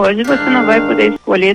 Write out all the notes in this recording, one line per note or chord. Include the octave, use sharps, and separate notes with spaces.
G#2 D#3 E3 D4 G4 F5